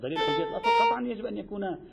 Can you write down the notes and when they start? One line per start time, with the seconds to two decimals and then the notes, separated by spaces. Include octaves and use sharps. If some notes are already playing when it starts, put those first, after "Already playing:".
0.16 A4
0.64 A#4